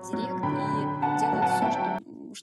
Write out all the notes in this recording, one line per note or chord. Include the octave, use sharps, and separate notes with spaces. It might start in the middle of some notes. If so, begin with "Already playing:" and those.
Already playing: F#3
F#3
D3 G5 B5
D3
D3 F#5 A5
F#5 A5
F#3
F#5 A5
F#3 E5 G5